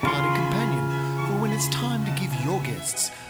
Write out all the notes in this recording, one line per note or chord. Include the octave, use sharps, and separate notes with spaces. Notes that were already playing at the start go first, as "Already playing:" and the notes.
C#3 F4 C6